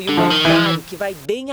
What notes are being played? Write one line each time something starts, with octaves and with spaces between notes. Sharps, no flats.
D3
F3
D#3
E3
F3
E3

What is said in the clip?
e humanitário que vai bem